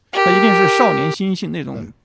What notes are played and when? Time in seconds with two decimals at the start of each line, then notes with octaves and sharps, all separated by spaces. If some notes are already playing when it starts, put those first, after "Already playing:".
0.13 G4 A#4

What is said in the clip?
他一定是少年心性那种